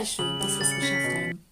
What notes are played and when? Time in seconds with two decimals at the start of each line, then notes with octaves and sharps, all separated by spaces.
0.19 C#3 F#7
0.40 G3 F#7
0.61 C#3 A6
0.72 C#7
0.82 C#4 B6
0.93 B6
1.04 B2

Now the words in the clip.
Wie schön, dass wir es geschafft haben.